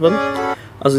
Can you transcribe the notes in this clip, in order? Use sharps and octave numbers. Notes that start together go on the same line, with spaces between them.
C#4 G#4 D5
C#4 F#4 A4 B5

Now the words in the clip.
worden. Also